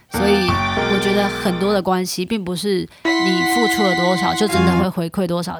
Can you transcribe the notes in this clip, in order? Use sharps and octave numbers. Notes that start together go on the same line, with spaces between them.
E2 A#3 G5 D6 A6
F#1 C#6
B1 G#3 A#4
E4 F#5 C6 B6
F2 F4 F#4 F5 G#5